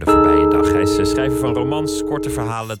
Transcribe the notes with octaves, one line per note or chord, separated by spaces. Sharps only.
D#4 G#4 A4 E6